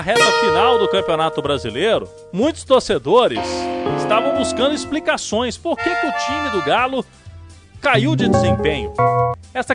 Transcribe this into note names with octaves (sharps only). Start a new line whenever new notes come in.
A#4 D#5
F3 A#3 C4 D#4 D#6
D3 G#4
E5
A#4 F5 A5
D5
C3
G3 A#3 D4 F#4 G4
F2 A#2 G#3 C#5 G5
D2 G#4
B2 B4 F5 B5 C#6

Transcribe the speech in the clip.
reta final do Campeonato Brasileiro, muitos torcedores estavam buscando explicações por que, que o time do Galo caiu de desempenho. Essa